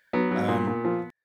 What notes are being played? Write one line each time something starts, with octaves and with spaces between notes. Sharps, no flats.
F#3 B3
F#3
A#2
A#2
F3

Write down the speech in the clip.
Ähm,